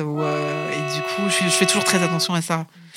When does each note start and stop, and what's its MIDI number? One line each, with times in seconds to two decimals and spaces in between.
0.15 2.33 66
0.15 2.33 76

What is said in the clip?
Ou, euh, et du coup, je, fais toujours très attention à ça.